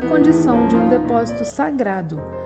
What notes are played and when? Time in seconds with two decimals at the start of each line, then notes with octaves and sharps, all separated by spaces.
0.01 E3 B3
0.20 E2 A2 D#3
0.51 F3 A#3 C#4
0.73 D#4 F4
1.04 A#2
1.29 D5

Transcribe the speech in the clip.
condição de um depósito sagrado,